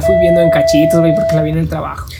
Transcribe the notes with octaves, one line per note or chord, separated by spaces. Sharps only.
E5